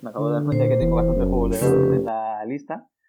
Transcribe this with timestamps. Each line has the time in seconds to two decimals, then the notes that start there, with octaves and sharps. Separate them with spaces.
0.19 D3
0.52 A#2 C5
0.82 F1 E3
1.16 F#2
1.61 F1 C#3 C#4 G4 B4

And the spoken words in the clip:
Me acabo de dar cuenta de que tengo bastantes juegos de dados en la lista.